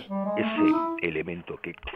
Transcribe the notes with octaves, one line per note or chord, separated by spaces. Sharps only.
G3
G#3
A3
D#4
E4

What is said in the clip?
ese elemento que,